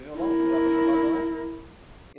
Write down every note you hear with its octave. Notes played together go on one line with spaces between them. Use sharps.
E4 A#4